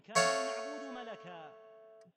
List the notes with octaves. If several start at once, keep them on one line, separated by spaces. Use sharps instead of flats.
A3 C#5 F5 A5